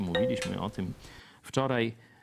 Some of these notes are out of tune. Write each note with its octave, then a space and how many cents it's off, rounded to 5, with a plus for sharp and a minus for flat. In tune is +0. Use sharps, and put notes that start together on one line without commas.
C5 -35